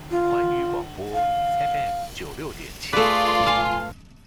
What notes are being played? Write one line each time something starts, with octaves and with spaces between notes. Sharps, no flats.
F4
F5
A3 F4 G#4 B4 D5
F5 G#5